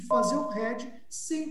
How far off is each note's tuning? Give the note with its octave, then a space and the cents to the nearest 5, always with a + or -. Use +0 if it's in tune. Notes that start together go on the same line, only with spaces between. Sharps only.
D#5 +0 C6 -25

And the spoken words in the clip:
fazer o hedge sem